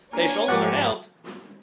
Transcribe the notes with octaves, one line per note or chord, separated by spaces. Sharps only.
A#3 D4 A#4 C#5 G#5
G#2 F3 F4 G4 D5 F#5 C#6 D6